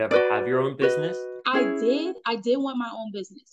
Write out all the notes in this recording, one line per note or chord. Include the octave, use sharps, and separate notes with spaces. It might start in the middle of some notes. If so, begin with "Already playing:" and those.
F#4 B4 D5
F#4 B4 D#5
C#4 E4 G#4 C#5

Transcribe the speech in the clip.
ever have your own business? I did. I did want my own business.